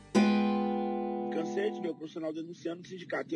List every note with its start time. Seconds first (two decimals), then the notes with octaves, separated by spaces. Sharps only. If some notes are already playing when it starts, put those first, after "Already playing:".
0.15 G#3 B3 F4 B4 G5